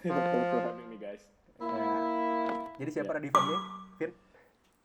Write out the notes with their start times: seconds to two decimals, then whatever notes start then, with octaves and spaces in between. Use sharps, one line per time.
0.09 F3
1.60 A#3 E4
3.35 D6